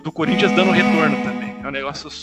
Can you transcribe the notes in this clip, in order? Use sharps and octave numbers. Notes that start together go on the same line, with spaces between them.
G#3 B3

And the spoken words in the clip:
do Corinthians dando retorno também. É um negócio